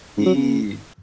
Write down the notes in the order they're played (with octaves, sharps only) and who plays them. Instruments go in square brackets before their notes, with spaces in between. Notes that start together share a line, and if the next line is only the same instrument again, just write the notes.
[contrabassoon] G#2
F#3
C#3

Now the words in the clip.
e